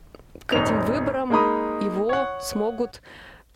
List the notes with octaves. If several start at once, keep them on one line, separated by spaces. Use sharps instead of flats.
D#1 G#1 F#2 D#4 F7
G#3 A#3 D#4 A#5 B5 D#6
C#5 F#5